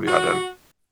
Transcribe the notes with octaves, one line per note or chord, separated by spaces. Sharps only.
F#4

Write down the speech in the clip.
Vi hade en